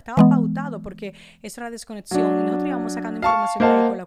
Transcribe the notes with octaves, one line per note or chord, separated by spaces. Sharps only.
E3 G#3 B3
F#3 D4
F5 A5 C#6
A#3 C5 D#5 F5 F#5 A5